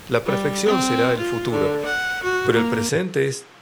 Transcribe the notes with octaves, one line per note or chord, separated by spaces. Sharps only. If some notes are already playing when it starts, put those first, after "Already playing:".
G3
C4
F4
D3
F#5
F#4
A#3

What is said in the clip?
La perfección será el futuro, pero el presente es